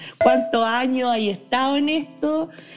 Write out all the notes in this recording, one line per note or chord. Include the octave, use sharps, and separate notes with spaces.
E5